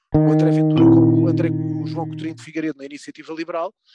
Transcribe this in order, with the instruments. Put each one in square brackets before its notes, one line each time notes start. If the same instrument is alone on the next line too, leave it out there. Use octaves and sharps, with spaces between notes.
[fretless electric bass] D#3
[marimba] A#2 C4 E4